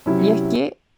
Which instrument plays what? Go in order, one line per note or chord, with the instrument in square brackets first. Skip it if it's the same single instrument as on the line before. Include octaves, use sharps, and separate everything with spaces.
[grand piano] C3 F#3 C#4 E4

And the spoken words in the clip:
Y es que